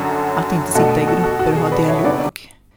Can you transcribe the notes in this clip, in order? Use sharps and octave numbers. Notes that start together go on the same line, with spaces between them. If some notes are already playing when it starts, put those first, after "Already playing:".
Already playing: F#2 D3 F#3 C#4 F#4 A4
B2 A3 D4 F#4 A4
F#4 A4
F#4 A4
F#4
G#4
B4 D5
C#5 E5
C#3 F#3 B3 D4 B4 D5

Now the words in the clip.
att inte sitta i grupper och ha dialog.